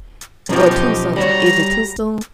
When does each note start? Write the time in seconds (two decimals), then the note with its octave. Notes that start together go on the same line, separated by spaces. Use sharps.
0.49 F#2 B2 F3 D#4 G4
1.16 G3 F#4 C#5 A#5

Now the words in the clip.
Or too soon? Is it too soon?